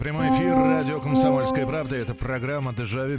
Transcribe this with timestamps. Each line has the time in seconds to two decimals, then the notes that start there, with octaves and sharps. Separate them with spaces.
0.18 C4
0.47 C4
1.05 C4